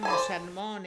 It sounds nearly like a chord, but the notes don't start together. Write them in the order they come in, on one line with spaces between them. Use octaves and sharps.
A4 G#5 B4 D5 C5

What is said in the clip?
مسلمان